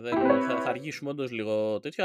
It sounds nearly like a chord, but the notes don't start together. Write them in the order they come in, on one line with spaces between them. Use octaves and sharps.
E4 G4 C4 B4 C#5